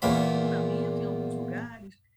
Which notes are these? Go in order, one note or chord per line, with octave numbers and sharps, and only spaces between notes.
E2 A#2 B5